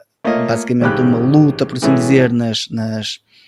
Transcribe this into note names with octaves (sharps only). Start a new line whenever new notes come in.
A3 A#3 F4 C#5 D#5
A1 G#2 C#3 G4 B5 F#6
A2 E3 G#3 A3 C#4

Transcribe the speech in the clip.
basicamente uma luta, por assim dizer, nas, nas,